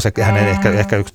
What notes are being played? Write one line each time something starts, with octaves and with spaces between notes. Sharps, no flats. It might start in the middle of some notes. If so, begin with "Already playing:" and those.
G3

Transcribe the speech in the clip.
se hänen ehkä, ehkä yksi